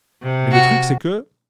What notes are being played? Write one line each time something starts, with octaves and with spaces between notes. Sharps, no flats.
C3
F#4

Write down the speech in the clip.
Mais le truc, c'est que